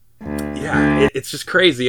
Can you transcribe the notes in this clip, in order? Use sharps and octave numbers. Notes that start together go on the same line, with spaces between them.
D2
D2 D3